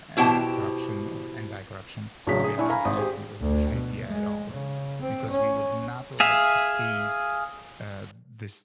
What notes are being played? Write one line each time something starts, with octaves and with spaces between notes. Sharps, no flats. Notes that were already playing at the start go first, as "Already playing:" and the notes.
B2 E4 G4 C5 A5
A1 C#3 F#3 D4 G#4 B6
G#4
D4 E4 E5 G#5 C#6
F5 G#5 A#5 B5
G#1 D#6
G4 G#4 C5
D2
B2
G#3
C#3
C4
C#4
G#4 E5 F5